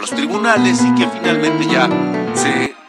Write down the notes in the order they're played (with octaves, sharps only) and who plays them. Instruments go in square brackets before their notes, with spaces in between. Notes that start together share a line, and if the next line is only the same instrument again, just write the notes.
[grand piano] B3
[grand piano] A#3 [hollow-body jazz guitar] C#4
[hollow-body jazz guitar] G#3 [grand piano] A#3
[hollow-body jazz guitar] B2 [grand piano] A#3
[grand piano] A#3
[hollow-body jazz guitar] B2 [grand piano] B3
[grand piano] A#3
[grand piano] A3 [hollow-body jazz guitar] C#4
[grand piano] D#3 [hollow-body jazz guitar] A#3
[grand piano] D#3 [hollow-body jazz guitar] E4
[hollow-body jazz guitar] F#3
[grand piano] B2 [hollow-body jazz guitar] D4
[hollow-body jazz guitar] A3
[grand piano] A#2
[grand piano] B2 [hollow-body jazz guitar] G4
[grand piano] E3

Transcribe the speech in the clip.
los tribunales y que finalmente ya se